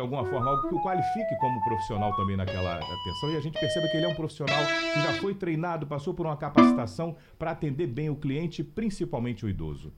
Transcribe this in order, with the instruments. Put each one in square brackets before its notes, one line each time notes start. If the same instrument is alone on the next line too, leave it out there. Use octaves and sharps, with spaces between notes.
[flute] F#4
D#6
E4
G#5
F#5
E5
A5
A5
F#5
C#6
[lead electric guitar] C#5
B5
D#5
[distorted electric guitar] E4 E5
[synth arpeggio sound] B3 E4 D5 C6 D6